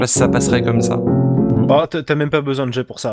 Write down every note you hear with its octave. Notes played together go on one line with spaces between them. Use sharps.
C#2 C#3 F#3
A#2 F#3 B3
A#2 F#3 B3
C3 F3 A3 C#4
C3 F3 A3 C#4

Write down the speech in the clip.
pas si ça passerait comme ça. Oh, t'as même pas besoin de jet pour ça.